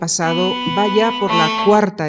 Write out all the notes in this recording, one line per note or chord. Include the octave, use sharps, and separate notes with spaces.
B3
A3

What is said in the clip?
pasado, va ya por la cuarta